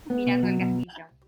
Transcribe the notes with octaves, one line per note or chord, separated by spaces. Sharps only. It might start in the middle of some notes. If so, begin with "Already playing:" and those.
B3
B2
F#3
B2